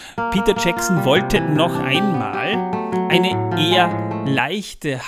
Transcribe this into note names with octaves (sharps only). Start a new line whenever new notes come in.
A#3
A#3
A#3
F4
G3
C3
E3
C3
D4
G4
B3
G4
F#3
A3
F#3
F#3
A2
F3
G#3
A2
A3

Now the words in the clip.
Peter Jackson wollte noch einmal eine eher leichte,